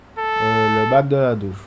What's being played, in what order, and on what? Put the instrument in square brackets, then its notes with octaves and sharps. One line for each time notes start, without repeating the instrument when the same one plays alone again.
[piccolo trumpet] A4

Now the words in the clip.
Euh, le bac de la douche.